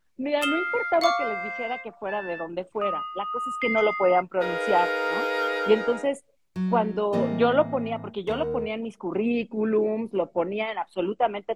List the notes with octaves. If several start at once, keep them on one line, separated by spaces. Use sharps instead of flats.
F5 D#6 E7 G7
F5 C#6 D6 F6
C5
A5
D#6
C7
D#4 G#4 A#4 B4 F5
F#3
A2 E3 A#3 C4 A4 D#5
D#2 A#4 F#5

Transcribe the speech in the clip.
mira, no importaba que les dijera que fuera de donde fuera, la cosa es que no lo podían pronunciar, ¿no? Y entonces, cuando yo lo ponía, porque yo lo ponía en mis currículums, lo ponía en absolutamente